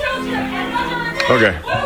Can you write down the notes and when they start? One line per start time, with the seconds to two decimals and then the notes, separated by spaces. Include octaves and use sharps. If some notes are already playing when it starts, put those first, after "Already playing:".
0.11 F3 G#3 C4
0.61 C#2 E3
1.13 C#5 D#5 C6 A#6